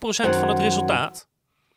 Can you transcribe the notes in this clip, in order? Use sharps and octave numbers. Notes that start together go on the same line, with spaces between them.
F#2 D#3 F#3 C5 F#5